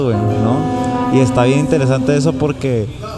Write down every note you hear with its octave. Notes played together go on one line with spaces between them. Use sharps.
G#2 B3 C4 F4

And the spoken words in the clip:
güey, ¿no? Y está bien interesante eso porque,